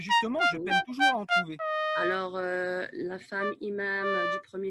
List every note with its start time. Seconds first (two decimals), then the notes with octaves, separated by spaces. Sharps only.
0.10 A#5
0.40 F5
0.70 G5
1.00 G5
1.30 F5
1.61 D#5
3.40 D5
4.00 D5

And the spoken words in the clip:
justement, je peine toujours à en trouver. Alors, euh, la femme imam du premier